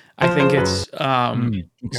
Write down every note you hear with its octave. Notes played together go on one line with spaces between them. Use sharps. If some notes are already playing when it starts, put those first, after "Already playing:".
F3 C5
C#3 C5
F#2 B4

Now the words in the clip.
I think it's um, mm, okay.